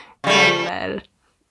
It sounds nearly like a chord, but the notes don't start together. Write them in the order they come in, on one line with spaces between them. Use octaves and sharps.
C#3 G3 A3